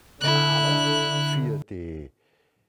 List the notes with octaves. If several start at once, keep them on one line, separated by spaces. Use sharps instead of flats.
D3 E4 F#6